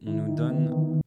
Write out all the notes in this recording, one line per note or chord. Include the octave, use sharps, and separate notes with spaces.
D#3 E4
D#3 D#4
D#3 B3
D#3